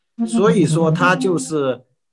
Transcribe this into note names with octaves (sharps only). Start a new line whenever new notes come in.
A#3
A#3
F3
D#3
D#3
F3
D#3
C4
C4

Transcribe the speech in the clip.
嗯所以说他就是